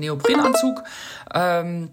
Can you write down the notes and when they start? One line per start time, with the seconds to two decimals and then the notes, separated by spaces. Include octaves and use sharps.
0.24 A#4
0.34 D4
0.44 C5
0.54 E5